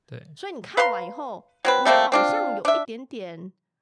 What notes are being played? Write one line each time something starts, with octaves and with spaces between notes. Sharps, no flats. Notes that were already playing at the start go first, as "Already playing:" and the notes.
B4 F5 A#5 C6
F#3 C4 B4
G3 A3 A#3 C4
C4 D4 F4
D4 E5